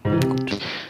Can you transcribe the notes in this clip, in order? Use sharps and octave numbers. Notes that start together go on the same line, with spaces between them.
G#2
E3
C3